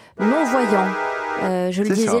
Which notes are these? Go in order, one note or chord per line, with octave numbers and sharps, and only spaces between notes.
D#4 G4 G#4 A#4 B4 E5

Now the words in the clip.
non-voyant. Euh, je le disais ça.